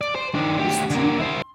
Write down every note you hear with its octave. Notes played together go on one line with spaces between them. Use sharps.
D5
C5
D#3 D4
D2 G4
D3 A#3
E4 C5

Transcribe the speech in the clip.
Le style,